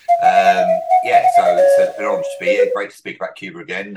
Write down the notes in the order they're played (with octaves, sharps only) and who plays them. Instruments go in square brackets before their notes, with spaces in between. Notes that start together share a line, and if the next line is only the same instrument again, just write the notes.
[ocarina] F5
F#5
F5
F5
E5
E5
F#5
F5
F#5
F5
D#5
C#5
C5
B4